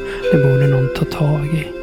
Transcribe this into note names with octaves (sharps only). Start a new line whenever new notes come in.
B4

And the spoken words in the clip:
Det borde någon ta tag i.